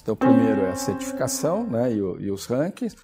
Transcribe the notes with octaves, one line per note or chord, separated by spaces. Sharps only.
C4 C#4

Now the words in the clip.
Então, o primeiro é a certificação né, e, o, e os rankings.